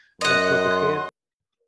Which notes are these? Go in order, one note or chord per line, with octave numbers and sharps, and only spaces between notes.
F#2 D#5 F#5 C6